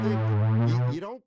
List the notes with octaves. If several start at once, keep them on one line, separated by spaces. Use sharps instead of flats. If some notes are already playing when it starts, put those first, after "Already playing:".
Already playing: A2
G#2
A2
A#2
B2